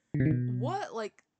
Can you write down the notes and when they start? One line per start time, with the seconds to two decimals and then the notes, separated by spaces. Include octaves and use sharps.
0.14 D3
0.20 C3
0.25 D#3
0.31 B2